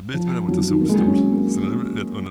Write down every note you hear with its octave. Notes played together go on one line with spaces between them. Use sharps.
F3
F#3
F#3
D#3
A#3
G#3
F#3
C#4
A#3